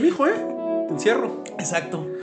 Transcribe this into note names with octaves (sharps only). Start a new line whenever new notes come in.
F#3 B3 E4
F#3 A3 E4
E3 B3 D4 F#4
A2 F#3 B3 D4
C#3 E3 G#3 B3
B2 F#3 C#4 F#4